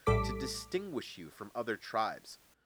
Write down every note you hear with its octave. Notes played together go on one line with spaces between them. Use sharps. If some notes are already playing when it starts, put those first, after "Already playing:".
A#1 A2 G3 A4 D6 B6